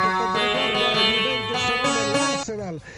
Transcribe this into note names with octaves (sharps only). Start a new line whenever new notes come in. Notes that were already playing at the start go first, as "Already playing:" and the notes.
Already playing: F#3
G#3
A3
B3
A3
B3
C#4
C#4